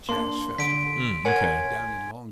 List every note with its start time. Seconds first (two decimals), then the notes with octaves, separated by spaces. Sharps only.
0.09 A#3 D4 C6
0.58 D3 B6 D7
1.25 A#4 C#5 F#5 G#5 G#6